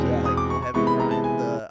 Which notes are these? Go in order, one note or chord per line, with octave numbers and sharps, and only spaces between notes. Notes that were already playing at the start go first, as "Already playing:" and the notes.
Already playing: E2 B2 G#3 C4
D#6
D6
C#6
C#6
C3 E3 G#3 B3 C#6
B5
A#5
A5
G#5